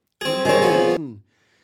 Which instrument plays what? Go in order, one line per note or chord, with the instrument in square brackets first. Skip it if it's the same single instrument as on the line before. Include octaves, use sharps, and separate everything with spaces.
[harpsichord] C4 G#4
[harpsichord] D#3 C4 [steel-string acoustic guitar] G#4 C#5
[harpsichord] F3 B3